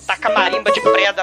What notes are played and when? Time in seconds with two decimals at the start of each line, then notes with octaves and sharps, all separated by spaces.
0.28 D#5
0.37 C#4 F#4 B4 C#5
0.53 C#5
0.68 C#5
0.77 B4
0.85 E4 A4 C#5